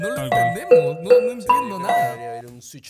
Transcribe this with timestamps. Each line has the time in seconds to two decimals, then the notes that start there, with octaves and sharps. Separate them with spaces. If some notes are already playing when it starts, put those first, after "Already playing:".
Already playing: D5
0.32 F5
0.71 B4
1.10 B4
1.49 B5
1.89 F5